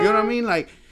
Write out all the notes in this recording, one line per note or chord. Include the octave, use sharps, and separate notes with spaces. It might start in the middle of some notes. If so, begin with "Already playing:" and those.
Already playing: G#4